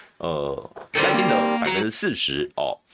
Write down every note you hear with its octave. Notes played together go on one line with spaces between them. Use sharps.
D3 D#3 G3 C4 A4
A#3
F#4 A#5